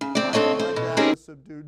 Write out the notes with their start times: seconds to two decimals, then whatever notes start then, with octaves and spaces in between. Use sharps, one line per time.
0.01 C#3
0.15 C4 D5
0.33 G2 C4 A4 C#5 D#5
0.59 C5
0.76 B2
0.97 C4 C#4 D#4 G4 G#4 A#4